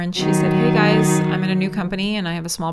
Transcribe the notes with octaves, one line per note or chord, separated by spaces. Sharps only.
D#3 F#3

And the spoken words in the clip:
and she said, "Hey guys, I'm in a new company, and I have a small